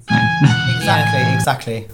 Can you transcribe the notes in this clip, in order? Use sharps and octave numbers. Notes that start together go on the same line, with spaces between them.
E2 C#3 E3 G#3 G#5
E2 C#3 E3 G#3 F#5
A2 E3 G#3 G#5
A2 E3 G#3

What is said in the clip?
So. Exactly, exactly.